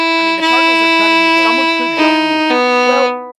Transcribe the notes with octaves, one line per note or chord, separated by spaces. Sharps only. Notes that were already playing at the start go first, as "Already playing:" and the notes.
Already playing: E4
E4
D#4
B3